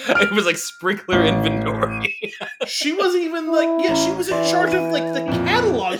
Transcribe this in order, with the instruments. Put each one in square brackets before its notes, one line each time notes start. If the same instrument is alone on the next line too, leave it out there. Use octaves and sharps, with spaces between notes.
[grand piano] F6 D7
A1
[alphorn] E4
[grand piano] A1 C#4 A#5
[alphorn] E3 [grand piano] D5 E5 C6
[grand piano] D#7
F2 A#2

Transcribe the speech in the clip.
It was like sprinkler inventory. She wasn't even like yeah, she was in charge of like the catalog.